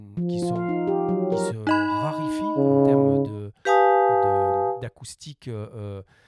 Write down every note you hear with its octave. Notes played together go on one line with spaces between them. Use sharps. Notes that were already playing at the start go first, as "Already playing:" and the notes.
F3
F4
F5
D#4
G4
F#3
A#4
D#4 D#5 B5
C#3
G4 B4 F5 G#5 A5 D#6